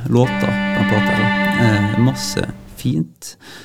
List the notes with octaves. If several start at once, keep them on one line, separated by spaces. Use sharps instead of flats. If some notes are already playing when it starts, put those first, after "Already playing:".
G3 D4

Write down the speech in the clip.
låter på den plata her. Eh, Masse fint.